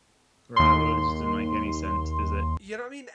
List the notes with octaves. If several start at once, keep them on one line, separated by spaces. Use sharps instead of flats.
D#2 C6